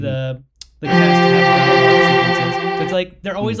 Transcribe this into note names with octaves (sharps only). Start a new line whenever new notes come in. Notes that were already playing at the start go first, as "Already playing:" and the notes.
F3 G4